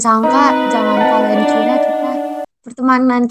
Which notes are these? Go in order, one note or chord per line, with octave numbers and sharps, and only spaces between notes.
C4 D#4 B4
F#5 A5
D4 D5
D4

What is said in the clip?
sangka, jangan kalian kira kita pertemanan